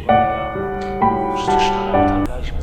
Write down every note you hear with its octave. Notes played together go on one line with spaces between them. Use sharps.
A2 D5 F#5
G3
A2 G5 B5
G3 F#5 A5
G2 D5 F#5